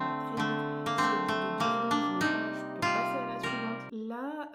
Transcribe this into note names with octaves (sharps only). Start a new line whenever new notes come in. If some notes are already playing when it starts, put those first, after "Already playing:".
Already playing: D3 A3 C4
D3 A3
A#3
D3 A3 C4
A3
C3 G3 A#3
D4
C3 G3 D#4
C3 G3 F4
C3 G3 A#4